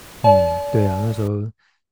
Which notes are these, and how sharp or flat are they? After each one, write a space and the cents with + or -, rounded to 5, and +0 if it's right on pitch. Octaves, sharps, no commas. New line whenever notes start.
D5 -35 A5 -40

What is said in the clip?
嗯，对啊，那时候